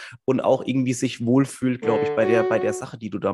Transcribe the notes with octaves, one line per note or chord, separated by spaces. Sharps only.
D3
F#4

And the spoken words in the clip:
und auch irgendwie sich wohlfühlt, glaube ich, bei der, bei der Sache, die du da